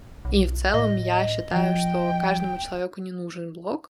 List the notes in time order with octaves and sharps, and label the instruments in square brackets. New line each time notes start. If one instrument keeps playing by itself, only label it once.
[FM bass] B1
[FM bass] A2 [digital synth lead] D#5
[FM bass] F3 [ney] G5